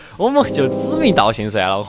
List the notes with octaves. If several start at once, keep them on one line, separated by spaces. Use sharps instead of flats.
G#2 E3 G3 C4